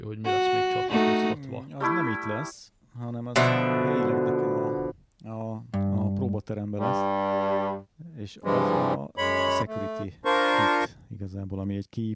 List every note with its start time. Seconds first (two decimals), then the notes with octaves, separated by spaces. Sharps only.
0.25 F#4
0.90 A3 D#4 F#4
1.80 G3 A3 E4
3.36 B2 D3 F3 E5
5.74 G2
6.79 G2 G3
8.44 G2 E3 F3 G3 G#3
9.18 F#2 G#3 C#5 B5
9.67 A3
10.25 D4 F4 A#4 C5 C#6